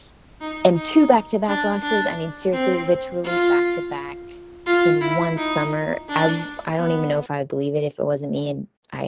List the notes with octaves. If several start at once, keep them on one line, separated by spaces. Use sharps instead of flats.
D#4
D#4
D4
D4
C4
F4
F4
E4
D#4
D4
B3